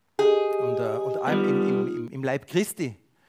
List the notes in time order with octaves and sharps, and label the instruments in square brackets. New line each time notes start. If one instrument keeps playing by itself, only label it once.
[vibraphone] G4 D#5 G#5 [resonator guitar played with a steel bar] G#4
[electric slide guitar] G3 B3 [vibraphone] D#4 F4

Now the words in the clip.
Und, äh, und allem im, im, im Leib Christi